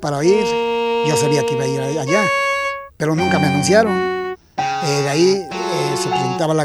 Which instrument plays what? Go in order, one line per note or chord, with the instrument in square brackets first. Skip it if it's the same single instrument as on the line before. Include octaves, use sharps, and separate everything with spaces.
[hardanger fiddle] A#3
C#5
[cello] F#2 G5
F#4
[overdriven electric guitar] C#3 [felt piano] G5
[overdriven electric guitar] F#3 [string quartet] F4 A4
[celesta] F#5 G#5 F7